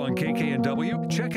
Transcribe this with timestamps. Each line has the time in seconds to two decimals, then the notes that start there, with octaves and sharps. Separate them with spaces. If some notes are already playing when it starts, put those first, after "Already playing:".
Already playing: B3
0.09 F#3
0.26 A#3
0.42 A#3
0.58 A#3
0.75 A#3
0.92 E3
1.10 E3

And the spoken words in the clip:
on KKNW? Check